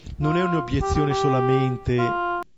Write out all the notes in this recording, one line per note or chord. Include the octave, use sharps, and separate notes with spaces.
F4
G4
G4
G4
F4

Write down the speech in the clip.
non è un'obiezione solamente